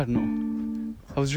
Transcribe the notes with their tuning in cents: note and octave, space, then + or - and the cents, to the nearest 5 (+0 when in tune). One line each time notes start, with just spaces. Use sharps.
A3 +35 D4 -5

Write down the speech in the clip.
don't know. I was